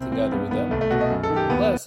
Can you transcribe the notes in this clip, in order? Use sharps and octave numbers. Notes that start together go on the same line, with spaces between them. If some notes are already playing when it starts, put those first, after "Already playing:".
Already playing: C2 C4
C3 E3 C4
G2 B3
D#3 B3
C2 A3
A3
B2 F#4
D#5
F#2
A4
D#3
G4
D#2 B3